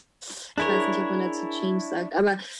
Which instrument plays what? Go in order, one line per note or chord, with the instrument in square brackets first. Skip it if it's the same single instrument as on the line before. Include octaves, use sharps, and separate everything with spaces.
[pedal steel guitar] D4 E4 C#5 [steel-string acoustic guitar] G#4 A#4